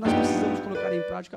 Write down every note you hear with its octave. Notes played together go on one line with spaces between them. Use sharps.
A#1 G2 B3 D#4 G4 G5
B4 D5